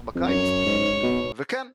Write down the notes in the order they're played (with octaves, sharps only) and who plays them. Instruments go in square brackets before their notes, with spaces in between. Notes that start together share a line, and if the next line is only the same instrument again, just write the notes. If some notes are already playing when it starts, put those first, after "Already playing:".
[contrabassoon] F2
[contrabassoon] F#2 [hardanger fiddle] C#5
[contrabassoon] G#2
G#2
B2